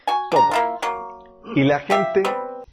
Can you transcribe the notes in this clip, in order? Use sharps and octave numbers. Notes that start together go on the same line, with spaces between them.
F#4 G#5
D3 A#5
A#3 E4 F4
F#3 A#3
F4 G4 E5
G3 B3 C4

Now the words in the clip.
todo. Y la gente